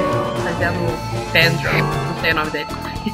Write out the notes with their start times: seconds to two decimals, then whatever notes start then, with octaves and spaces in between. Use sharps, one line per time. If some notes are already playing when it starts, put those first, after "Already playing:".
Already playing: F#3 A#3 D4 F#4
0.12 A#2
0.35 A#2
0.57 G2
0.80 A#2
1.11 A#2
1.41 C#3
1.71 D3 A#3 E4 G4 C#5
1.95 C#3